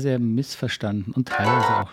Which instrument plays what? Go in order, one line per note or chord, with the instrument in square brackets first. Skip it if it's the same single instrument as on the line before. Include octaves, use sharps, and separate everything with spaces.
[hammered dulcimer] F4 F#4 G#4 [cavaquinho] D5
[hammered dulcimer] A3 C4 C#6 [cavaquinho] A4 B4
[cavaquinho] B4 A#5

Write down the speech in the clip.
sehr missverstanden und teilweise auch